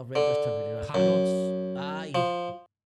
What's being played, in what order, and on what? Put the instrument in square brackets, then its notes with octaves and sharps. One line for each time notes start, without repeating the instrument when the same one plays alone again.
[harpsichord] D3
F#2
F3